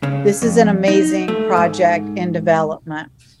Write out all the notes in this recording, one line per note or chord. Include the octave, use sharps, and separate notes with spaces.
C#3
F2
D#4
A3
G#2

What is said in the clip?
this is an amazing project in development.